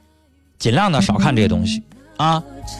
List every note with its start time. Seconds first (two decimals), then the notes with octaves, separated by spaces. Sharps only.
0.99 G3
1.09 G#3
1.18 G3
1.28 D4
1.38 A3